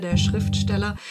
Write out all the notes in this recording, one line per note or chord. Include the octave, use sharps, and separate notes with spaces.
E2 G2 D3 G3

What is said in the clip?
der Schriftsteller,